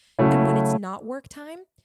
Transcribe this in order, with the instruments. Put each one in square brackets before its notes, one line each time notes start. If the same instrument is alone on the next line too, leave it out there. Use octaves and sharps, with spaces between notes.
[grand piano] C#3 F#3 A3 C#4 E4